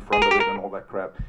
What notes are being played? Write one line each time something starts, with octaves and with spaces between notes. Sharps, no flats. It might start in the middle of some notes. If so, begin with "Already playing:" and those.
G#4
A#4
G4
A#4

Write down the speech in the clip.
front of it and all that crap.